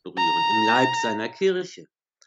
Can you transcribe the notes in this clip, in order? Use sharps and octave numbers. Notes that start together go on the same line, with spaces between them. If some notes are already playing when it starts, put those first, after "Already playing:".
A#5